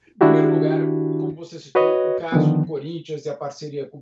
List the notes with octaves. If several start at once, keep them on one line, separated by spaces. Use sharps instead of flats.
D#3 D4 E4 F#4 G4
F#4 B4 C#5 D#5
D3 D#3 F3 B3